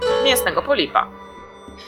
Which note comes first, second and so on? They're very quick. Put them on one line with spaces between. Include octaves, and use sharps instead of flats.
B4 A4 C#4